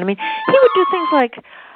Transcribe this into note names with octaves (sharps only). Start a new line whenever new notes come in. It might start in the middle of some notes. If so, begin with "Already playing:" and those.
A5
C6
F6
D#6
C#6
C6